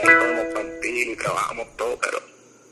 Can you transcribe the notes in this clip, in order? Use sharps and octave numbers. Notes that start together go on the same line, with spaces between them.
E4 B4